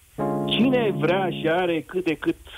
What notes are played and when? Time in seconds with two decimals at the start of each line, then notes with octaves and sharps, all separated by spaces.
0.18 D3 G#3 C#4 F4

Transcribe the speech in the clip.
cine vrea și are cât de cât